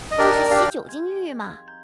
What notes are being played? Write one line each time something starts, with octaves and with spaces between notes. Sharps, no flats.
D#5
D4 G4 A#4 D5
D4 G4 D5 F5